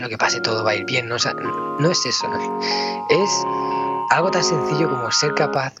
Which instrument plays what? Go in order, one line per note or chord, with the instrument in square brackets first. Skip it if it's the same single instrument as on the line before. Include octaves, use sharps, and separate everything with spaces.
[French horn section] A#2 F#3 C#4 F4 [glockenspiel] F6
[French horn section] D#3 A#3 C#4 F4 G#4 [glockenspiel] D#6
[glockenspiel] C6
[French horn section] F#3 A#3 C#4 G#4 [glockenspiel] A#5
[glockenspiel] G#5
C6
[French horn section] C#3 F3 G#3 C#4 F#4 [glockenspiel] A#5
[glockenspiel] C6
A#5
[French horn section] G#3 C4 F#4 [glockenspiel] D#6
[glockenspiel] D#6
F6
D#6
F6
[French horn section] G#3 C#4 G#4 [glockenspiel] F#6